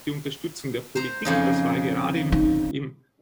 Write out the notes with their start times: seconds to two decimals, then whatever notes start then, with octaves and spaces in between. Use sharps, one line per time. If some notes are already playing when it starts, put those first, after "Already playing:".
0.95 C5 A#5
1.25 F2 C#3 D#4
2.32 D#4